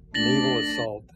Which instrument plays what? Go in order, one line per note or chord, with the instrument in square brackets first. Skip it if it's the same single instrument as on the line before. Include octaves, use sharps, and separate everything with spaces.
[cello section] A3 D4 [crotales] A6 A#6 F#7